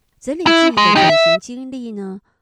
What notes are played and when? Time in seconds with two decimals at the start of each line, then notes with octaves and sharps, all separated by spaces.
0.47 E4
0.77 G#3
0.96 D#4 G4
1.09 E5